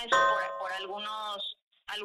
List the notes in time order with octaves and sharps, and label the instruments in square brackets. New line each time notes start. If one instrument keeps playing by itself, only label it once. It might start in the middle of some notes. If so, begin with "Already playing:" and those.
[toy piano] C#5 E5 C6 D#6